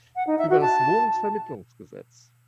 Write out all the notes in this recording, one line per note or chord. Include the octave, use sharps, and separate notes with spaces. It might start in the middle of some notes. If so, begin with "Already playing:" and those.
F#5
D#4
E5
F#4
A5